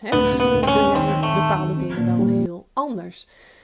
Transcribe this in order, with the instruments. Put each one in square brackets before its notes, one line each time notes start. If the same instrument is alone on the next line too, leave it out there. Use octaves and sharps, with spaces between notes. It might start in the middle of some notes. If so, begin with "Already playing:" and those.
[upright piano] D2 [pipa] B3
[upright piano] C3
[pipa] B3
[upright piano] D2
[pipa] C4
C#4
[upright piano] C3
[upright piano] D#3 [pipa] C4
[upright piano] D#3
[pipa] A3
[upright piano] D#3
D#3
C4
A#2
G3